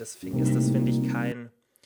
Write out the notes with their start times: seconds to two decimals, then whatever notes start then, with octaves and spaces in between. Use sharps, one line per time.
0.23 F#2
0.33 G2 C3 G3 A#3 D#4
0.55 A2
0.78 A#2
1.01 C3